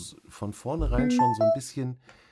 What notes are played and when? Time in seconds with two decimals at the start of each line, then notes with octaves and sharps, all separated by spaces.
0.79 G1
0.98 B3
1.19 A5
1.41 E5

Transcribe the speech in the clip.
von vornherein schon so ein bisschen